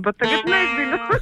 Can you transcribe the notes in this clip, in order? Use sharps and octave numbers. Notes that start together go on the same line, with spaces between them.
A3
A#3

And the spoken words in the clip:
Es pat tagad nezinu,